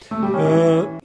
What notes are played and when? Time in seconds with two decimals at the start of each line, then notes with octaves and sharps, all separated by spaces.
0.11 A3
0.22 G3
0.34 C#4
0.45 E3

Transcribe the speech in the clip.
E,